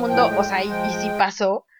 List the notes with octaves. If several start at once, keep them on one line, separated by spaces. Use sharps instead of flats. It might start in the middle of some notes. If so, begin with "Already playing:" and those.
Already playing: F3
A2 G5
G#3
G#3
F3 G5
G#3